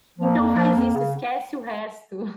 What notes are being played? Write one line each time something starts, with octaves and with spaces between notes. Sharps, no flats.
F3 A#3
F2
F3
F2
C#3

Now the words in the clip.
Então faz isso, esquece o resto.